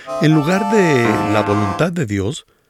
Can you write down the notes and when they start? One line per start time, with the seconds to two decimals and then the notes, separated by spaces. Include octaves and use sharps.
0.07 D3 C4 E5 D#6
0.30 A4 D5 F5 G5 A5
0.48 D4 F5 A5
1.05 G#2
1.46 E3 G4 C5